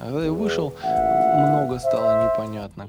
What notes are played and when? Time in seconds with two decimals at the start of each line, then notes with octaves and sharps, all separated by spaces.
0.24 E2
0.83 A1 A#2 E3 E5 F#5
1.84 C5 E5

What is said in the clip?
Когда я вышел, много стало непонятно,